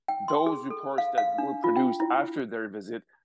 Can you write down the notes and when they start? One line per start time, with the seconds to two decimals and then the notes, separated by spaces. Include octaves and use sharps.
0.08 G5
0.28 C6
0.46 G#4
0.70 A4
0.98 F5
1.18 F5
1.38 D4
1.64 F4
1.76 G5
2.00 E4